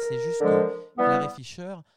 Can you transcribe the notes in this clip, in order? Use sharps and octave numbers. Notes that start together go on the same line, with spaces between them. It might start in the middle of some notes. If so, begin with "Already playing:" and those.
Already playing: A#4
D3 F3 G#3
E3 G3 B3